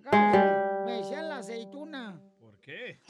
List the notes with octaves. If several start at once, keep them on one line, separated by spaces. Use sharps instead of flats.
G#3
G3